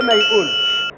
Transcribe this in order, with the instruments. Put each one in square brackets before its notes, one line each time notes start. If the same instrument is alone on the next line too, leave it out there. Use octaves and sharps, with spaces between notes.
[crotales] F6
F#7
E7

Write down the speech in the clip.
ما يقولش؟